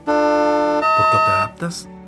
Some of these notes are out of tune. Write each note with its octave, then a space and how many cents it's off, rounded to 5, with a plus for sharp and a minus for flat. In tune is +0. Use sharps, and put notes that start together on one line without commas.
D4 +25 F4 +0 A4 +0
D#5 +40 A5 +45